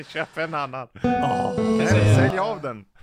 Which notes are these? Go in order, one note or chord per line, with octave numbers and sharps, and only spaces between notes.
B3
A3
G#2
C3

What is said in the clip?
Köp en annan. Jag Nej, säger- sälj av den.